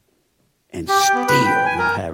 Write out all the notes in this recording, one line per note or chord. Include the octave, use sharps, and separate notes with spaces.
G4
G5
B3
B4
G5
G#5
A#4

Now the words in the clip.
and still not have